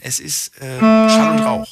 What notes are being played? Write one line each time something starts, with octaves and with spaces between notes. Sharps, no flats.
A3